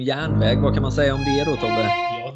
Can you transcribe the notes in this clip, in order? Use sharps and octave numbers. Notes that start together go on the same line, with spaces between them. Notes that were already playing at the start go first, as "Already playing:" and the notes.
G#1
G#5
F4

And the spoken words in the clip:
järnväg, vad kan man säga om det då Tobbe? Ja,